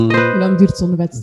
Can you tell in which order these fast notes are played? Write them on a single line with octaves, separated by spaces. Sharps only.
D#5 C5 B4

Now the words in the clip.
Hoe lang duurt zo'n wedstrijd?